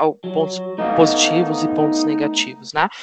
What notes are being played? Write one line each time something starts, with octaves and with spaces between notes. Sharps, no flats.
F#3
A3 B3 D#4 F5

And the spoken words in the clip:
pontos positivos e pontos negativos, né?